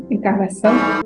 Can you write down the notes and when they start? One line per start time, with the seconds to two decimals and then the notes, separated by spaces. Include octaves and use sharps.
0.64 G#2 E3 G3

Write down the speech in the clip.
encarnação